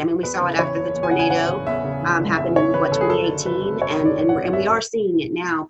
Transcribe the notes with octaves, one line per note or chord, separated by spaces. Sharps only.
E2 B4
C#3
E3 C#5
F#1
E2
G#5
C#3 F#5
G#5
E3 F#5
F#1
E2 E5
C#3
E3
F#1
E2 E5
C#3 C#5
E3 B4
F#1 A4
G#4
F#2 A4
D3
F#3 B4
G#1
F#2 C#5
D3
D5
F#3
F#5
G#1
F#2 E5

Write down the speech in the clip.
I mean, we saw it after the tornado um, happened in what 2018, and and we're, and we are seeing it now.